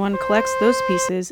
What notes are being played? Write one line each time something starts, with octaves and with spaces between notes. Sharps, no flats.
C5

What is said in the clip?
one collects those pieces